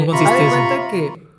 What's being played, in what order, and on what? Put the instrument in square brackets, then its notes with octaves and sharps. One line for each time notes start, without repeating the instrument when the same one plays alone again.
[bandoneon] C3 F4 A#5 B5 C#6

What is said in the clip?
haz consiste de eso? cuenta que,